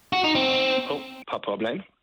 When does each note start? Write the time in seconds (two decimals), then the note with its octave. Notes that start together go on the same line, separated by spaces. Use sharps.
0.13 F#4
0.24 D#4
0.35 C4